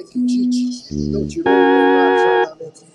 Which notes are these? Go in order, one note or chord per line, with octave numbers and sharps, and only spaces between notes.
B3
D2
C#4 F#4 A#4 G#5